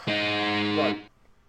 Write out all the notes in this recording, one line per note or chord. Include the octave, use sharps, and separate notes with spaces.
G#3 D#4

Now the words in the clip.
Right.